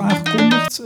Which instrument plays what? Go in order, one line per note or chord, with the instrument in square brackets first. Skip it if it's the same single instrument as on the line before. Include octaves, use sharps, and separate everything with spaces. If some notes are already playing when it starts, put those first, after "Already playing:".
Already playing: [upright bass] E3
[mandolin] D4
D#4
D4
D#4